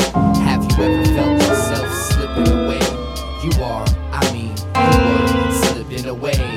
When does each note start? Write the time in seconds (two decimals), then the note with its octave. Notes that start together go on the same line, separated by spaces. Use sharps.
0.14 E1 F#2 C#3 F5 C6
0.77 D#4 B4
1.17 D4
1.47 A#2 G#4 E5 F6 A6
1.83 G#6
2.35 A#3 B3 E4 B4
4.75 A#3 C4 B4